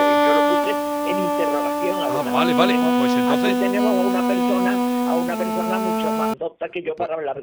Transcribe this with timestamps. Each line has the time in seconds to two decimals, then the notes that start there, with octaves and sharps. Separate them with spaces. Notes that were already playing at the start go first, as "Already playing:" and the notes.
Already playing: D4
0.68 D4
2.23 B3
3.77 B3
5.33 A3